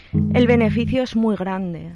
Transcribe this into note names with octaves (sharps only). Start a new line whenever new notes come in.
F#2 D#3 G#3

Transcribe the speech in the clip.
el beneficio es muy grande.